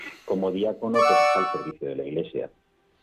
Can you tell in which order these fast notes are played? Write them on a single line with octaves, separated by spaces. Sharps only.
D5 C#6 E6 F#5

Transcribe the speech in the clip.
como diácono, pues está al servicio de la iglesia.